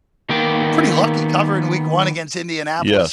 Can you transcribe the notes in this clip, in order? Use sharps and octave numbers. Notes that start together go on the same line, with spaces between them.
D#3 A#3 B3 A#4 G5